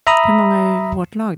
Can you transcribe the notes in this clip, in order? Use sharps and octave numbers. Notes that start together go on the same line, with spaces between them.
E5 A#5 B5 D#6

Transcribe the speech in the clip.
Hur många är i vårt lag